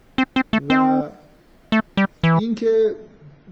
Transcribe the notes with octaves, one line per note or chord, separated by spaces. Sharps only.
C4
C4
A3
C4
A3
G3
E3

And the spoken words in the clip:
و اینکه